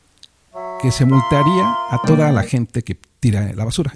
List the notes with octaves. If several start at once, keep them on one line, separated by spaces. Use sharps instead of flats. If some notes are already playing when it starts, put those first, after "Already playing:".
F#3 E5
F4 A#4 C6
B1 A#3 D5 G5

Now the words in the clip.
que se multaría a toda la gente que tira la basura.